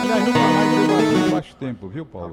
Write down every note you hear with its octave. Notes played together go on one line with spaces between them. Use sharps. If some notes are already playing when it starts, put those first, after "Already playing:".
Already playing: B3 B4
D#3
G#4
A3 A4
F#3 F#4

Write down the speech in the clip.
Aliás, Tom nunca Barros. mais eu a vi, faz tempo, viu, Paulo?